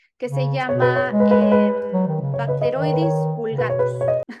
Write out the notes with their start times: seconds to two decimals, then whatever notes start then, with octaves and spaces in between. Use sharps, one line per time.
0.27 C#3
0.69 B2 C#5
0.82 B4
0.96 C#5
1.10 G#3
1.20 B4
1.31 B4
1.42 C#5
1.52 B4
1.93 F#3
2.07 D#3
2.21 C#3
2.34 C#3 C#5
2.48 B4 D#5
2.61 B4 D#5
2.75 D#3 D#5
2.85 C#5
2.93 B4
3.02 C#5
3.52 C#3
3.58 B2 B4
3.70 C#5
3.79 B4
4.01 C#5
4.08 D#5